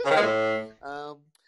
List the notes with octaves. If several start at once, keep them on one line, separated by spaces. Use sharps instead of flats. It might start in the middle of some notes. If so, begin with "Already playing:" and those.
C#3
D#3
G#3
A2